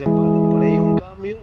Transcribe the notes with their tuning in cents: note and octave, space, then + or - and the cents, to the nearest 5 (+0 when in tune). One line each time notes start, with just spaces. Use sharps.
E3 +0 G#3 +0